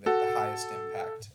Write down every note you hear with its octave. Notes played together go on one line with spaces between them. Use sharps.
F#4 A4